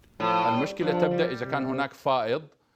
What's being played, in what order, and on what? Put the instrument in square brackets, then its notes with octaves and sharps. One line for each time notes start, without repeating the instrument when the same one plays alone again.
[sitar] A2 [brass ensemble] F3
[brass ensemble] G3
[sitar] G2 [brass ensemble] F3
[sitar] G3
[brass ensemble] C3